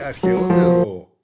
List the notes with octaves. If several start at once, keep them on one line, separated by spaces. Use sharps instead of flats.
F#3
F#3
F3
F3